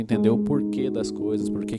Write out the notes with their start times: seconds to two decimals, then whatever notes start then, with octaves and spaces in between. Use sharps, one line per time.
0.12 G#3
0.34 G#3
0.55 D#4
0.76 F#4
0.98 F#4
1.19 D#4
1.41 G#3